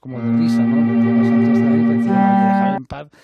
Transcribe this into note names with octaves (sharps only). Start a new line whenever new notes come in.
A#2 G4
G3